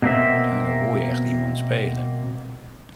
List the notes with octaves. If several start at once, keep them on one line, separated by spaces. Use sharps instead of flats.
B2 A#3 C4 E5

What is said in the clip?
Wel, daar hoor je echt iemand spelen.